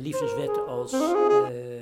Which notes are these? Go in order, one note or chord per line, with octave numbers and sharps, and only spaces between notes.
C5
A#4
G#4
C4
D#4
F4
G#4
G#4